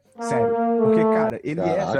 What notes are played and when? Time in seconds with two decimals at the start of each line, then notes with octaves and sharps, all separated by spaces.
0.18 A#3
0.48 A#3
0.79 A3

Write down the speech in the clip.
Sério. Porque, cara, ele Caraca.